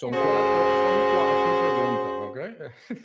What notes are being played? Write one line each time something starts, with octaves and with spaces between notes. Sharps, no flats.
C#4 F#4 G#4 C5